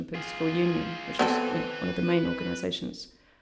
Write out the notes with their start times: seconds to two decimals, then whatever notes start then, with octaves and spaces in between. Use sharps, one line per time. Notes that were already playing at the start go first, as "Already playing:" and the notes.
0.15 F4 G#4
1.19 B3 C4 A4 B4 G#5